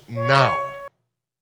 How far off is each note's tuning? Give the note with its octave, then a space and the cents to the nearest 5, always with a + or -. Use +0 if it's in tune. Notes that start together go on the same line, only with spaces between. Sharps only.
C#5 +15